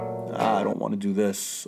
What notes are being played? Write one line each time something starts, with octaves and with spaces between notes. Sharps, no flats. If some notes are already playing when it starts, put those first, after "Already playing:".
Already playing: A#2 F#3 A3
F3 A3 C#4 F4 A#4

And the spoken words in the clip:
Ah, I don't want to do this.